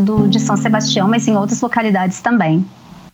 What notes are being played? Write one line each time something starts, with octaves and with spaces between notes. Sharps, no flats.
D3 A3 C4